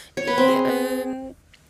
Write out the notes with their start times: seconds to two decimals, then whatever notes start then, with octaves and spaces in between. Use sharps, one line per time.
0.17 C#5
0.27 B4
0.38 C4
0.48 G#4